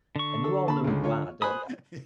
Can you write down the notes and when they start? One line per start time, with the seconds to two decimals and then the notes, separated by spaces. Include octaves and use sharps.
0.16 D3 C#6
0.44 A4
0.66 A#2 A5 B5
0.84 C#2 C#3
1.04 F4 C#5
1.42 C5 G#5 B5 D#6 F#6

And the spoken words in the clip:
and you all know who you are, don't you?